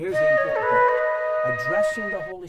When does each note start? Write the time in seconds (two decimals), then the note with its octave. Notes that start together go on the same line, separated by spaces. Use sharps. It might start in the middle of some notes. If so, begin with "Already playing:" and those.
0.13 D#5
0.38 C#5
0.56 A4
0.63 B4
0.89 D#5